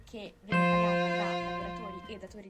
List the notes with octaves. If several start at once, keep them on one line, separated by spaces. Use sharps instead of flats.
F3 F4 C5 E7